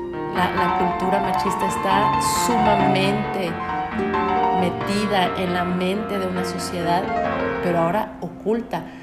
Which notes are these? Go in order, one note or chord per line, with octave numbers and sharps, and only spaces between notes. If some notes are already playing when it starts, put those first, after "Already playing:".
Already playing: A#5
D#3
F2
F#3 A5 C6
F#5 A#5
A3 F5 A5
A5 C6
C3 F#5 A#5
F5 A5
C2 F#5 A#5
A5 C6
A3 A#5 C#6
A5 C6
D#2
A5 C6
C#3 A5 C6
A5 C6
D#2 A5 C6
A5 C6
F3 A5 C6
F#5 A#5
C#2
F5 A5
C#3 D#5 F#5
C#2
A3
F2
C6
D#3 F#5 A#5
F2
F#3 A5 C6
F#5 A#5
A#3
F#5 A#5
A#2
C2
A#3
F#2
F3
F#2
A#3
F#2
F3 A#4
F#2
D#3
A3 F5
D#5
F2 C#5
C5
A#4
F#1
A#4
A3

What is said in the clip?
la, la cultura machista está sumamente metida en la mente de una sociedad, pero ahora oculta.